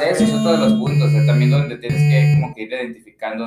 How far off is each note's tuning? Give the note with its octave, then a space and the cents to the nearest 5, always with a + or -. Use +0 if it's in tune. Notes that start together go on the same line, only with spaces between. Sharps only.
A3 -20
D3 -5
D3 +5